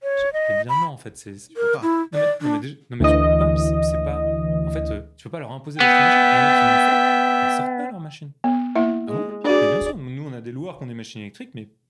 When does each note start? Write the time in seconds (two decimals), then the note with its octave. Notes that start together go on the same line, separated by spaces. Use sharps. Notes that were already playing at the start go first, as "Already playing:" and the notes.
0.03 C#5
0.33 D#5
0.69 B5
1.57 A#4
1.82 E4
2.14 D5
2.41 D4
3.00 D2 E3 D#5
5.80 B3 E5 G5
8.44 B3
8.76 A#3 E4 E5
9.07 G#3
9.44 D4 F#4 G#4 D5